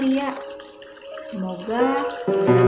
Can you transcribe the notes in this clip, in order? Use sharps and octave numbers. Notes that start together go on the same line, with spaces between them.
B4
G3
B2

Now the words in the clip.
Lia. Semoga segera